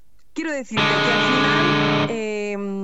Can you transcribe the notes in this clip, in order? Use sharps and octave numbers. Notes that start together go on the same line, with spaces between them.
D3 G#3